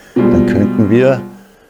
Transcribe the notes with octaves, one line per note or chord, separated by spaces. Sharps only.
B2 F3 G3 G#3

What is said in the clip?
dann könnten wir